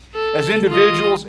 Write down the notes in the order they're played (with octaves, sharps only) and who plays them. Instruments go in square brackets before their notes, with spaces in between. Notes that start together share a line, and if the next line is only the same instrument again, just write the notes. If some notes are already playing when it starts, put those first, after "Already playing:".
[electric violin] A4
F4 D#5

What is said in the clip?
as individuals,